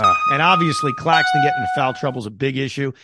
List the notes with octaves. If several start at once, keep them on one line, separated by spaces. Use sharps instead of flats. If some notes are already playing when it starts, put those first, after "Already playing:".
D#6
F#5